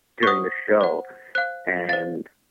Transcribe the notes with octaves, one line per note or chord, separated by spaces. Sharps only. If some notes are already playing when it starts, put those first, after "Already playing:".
C#6
C5 F#5 D#6
C5 F#5
C5 F5 F#6
C5 F5 A6